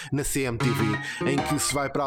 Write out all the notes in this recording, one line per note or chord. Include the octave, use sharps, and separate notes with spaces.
C#3
C#3
A#6
F3
C#2
D6
C7